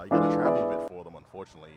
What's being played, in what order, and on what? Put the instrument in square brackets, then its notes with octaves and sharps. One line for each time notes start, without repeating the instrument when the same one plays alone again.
[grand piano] E3 G#3 D4 F4 A4
B3 E4 G#4 D5